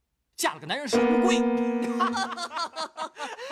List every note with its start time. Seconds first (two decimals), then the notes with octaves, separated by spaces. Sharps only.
0.93 A#3 B3